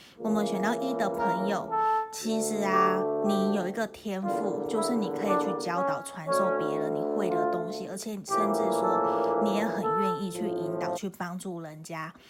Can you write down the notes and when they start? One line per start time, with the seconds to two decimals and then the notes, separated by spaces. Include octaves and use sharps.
0.18 C#2 C#3 E3 A#3
1.20 A#4
1.70 A4
2.21 D2 D3 A3
2.72 G4
3.23 G4
4.24 E2 D3 G3 A#3 F4
4.74 E4
5.25 D4
5.76 C#4
6.27 D2 D3 A3 C#4
7.28 F4
8.30 A#1 A2 E3 A#3 G4
8.81 A4
9.82 A4
10.33 A1 A2 F3